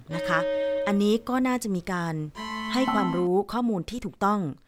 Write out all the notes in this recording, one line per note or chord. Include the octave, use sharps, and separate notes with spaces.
D#4 C#5
A3 B5 C6
C4 A5 E6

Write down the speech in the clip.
นะคะอันนี้ก็น่าจะมีการให้ความรู้ข้อมูลที่ถูกต้อง